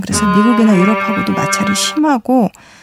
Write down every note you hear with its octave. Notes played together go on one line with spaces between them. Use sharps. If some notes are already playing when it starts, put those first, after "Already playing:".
G#3
G3
G3